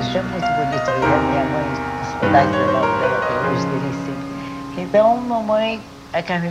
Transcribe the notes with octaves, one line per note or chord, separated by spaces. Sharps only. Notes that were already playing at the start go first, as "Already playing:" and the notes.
Already playing: C2 B2 F5
F5
D#5
C5
E2 C3 D#3 A#4
G2 D#3 B4
C5
C#5
C5
A#4
B4
D#5
C#3 F3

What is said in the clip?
isso é muito bonito ver. Minha mãe, a saudade danada dela até hoje, terei sempre. Então, mamãe, a Carmen